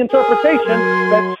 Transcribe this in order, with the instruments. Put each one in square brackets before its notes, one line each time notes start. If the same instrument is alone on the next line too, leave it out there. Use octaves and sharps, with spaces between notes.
[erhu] G#4 [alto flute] A#4
[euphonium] F#3 [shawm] G#5 [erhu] C6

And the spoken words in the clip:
interpretation that's